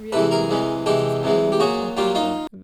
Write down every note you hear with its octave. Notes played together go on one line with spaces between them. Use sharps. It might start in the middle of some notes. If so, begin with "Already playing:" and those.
C3 E3 G#3 A4 B4
G#4 A#4
C3 E3 G#3
C3 E3 G#3 G4 A4
C3 E3 G#3
G4
A#2 F#3 F#4 G#4
A#2 F#3 F4 G4
D#4 F4